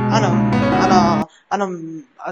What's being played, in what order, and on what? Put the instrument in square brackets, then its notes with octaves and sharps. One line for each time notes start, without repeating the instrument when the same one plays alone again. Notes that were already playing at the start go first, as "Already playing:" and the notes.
Already playing: [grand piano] B2 G#3
C#3
C#2
G#1 B3
C#4
D#3 F#4
F#4
C#2